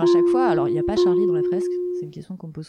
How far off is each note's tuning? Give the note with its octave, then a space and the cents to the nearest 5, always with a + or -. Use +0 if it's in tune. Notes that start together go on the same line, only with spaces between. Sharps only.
F4 -5
F4 +40